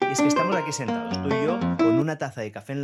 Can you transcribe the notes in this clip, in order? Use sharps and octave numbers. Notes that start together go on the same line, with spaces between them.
G4
D4
C5
A#4
A#3
F#2
A3
A#3
F2
E4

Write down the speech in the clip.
Y es que estamos aquí sentados, tú y yo, con una taza de café en